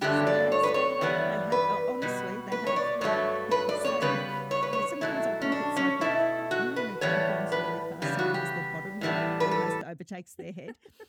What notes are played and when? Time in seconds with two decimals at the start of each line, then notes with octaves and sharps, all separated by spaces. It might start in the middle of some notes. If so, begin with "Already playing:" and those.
0.01 G2 D3 F#3 A3 G4
0.27 D5
0.52 C#5
0.63 B4
0.74 C#5
1.01 G2 E3 G3 B3
1.52 B4
2.02 B2 G3 B3
2.52 B4
2.67 C#5
2.76 D5
3.01 G2 F#3 A3 C#5
3.51 B4
3.69 D5
3.85 C#5
4.02 C#3 G3 B3 B4
4.51 C#5
4.63 B4
4.73 C#5
5.01 B2 F#3 A3 E4
5.42 C#4
5.52 D4
5.76 C#4
6.01 B2 A3 E4
6.51 F#4
6.76 B4
7.01 A2 E3 G3 B3 C#5
7.52 B4
8.02 C#3 E3 G3 B3 G4
8.19 F#4
8.34 G4
9.01 A2 E3 G3 B3
9.40 B4
9.51 A4